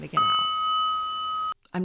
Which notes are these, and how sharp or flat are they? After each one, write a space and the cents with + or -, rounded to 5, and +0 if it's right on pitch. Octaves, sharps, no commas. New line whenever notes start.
D#6 +30